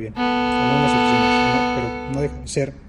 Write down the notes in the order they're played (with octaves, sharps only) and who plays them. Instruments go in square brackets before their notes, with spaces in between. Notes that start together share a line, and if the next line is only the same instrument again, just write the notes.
[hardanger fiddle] B3 A4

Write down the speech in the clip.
bien. O no unas oficinas, o no, pero no deja de ser